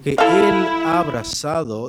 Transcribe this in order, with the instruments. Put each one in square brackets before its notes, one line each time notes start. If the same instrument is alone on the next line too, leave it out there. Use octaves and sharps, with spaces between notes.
[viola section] E4 [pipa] A4 F5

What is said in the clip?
que él ha abrazado